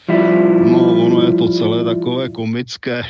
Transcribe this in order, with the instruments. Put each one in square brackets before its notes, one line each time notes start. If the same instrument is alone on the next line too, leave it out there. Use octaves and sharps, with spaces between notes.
[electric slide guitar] F3 G3 E4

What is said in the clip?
No, ono je to celé takové komické.